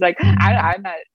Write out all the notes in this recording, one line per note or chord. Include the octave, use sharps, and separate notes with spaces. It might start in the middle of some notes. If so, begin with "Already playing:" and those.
G2